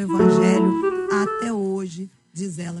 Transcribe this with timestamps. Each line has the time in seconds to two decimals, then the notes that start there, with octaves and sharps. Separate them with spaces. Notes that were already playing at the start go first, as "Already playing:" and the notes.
0.09 E4
0.19 F#3 A3 F#4
0.37 F#4
0.55 E4
0.83 G4
0.91 F#4
1.08 G4
1.26 A4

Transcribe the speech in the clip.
Evangelho até hoje, diz ela.